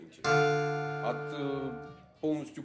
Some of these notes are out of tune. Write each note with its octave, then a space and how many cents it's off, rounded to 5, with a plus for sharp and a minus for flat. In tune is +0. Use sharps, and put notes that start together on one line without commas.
D3 +0 F4 +0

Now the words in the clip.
интересно. От э, полностью